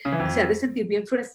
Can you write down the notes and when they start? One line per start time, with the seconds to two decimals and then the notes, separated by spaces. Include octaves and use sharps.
0.05 C#3
0.12 E3
0.20 F2